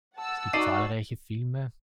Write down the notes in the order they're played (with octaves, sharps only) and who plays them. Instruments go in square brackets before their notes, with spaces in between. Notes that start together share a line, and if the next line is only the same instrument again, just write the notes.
[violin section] F#5 A5 E6
[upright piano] D#4 D5 D#7 [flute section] F#4 [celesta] C7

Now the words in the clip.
Es gibt zahlreiche Filme.